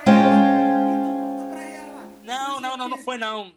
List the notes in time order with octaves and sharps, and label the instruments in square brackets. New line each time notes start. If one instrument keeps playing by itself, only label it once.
[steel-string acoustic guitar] G#3 C#4 F4 C5 G5